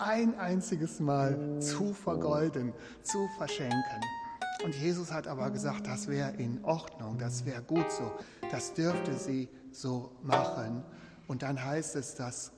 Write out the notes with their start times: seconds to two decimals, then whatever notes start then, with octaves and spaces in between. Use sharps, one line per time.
1.23 D3
2.07 E2
3.09 A5
3.49 G#4
3.71 G#5
4.02 A#5
4.41 F#5
4.59 G#4
5.40 G#3
7.13 B2
7.76 D#4 G4 G#4
8.43 F4 G4
8.90 F3 F#3 G#3 D#4 G4
10.32 E3 F#3 D4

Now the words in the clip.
ein einziges Mal zu vergolden, zu verschenken. Und Jesus hat aber gesagt, das wäre in Ordnung, das wäre gut so, das dürfte sie so machen. Und dann heißt es, das